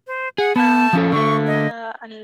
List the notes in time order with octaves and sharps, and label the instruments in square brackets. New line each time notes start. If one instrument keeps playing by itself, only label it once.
[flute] C5
[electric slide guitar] G#4 [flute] F#5
[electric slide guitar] B3 [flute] A5
[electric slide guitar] F3 C#4 A4
[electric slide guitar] D3 A3 [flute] C#6
[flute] D#5